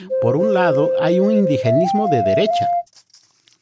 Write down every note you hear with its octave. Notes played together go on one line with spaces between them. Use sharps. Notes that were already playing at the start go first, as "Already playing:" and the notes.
C5
C5
C5
E5
G5
F5
E5
E5
F5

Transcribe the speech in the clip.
por un lado, hay un indigenismo de derecha.